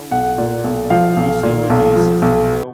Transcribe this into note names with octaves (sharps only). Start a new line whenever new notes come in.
B1 F#5
A#2
B1
F3 F5
B1
A#2
B1
F3
B1